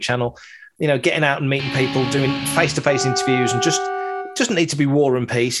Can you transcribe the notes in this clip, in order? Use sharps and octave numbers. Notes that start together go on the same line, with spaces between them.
D2 C4 C#4
G4 F#5